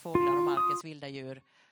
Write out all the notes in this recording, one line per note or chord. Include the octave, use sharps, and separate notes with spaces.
F4
D#6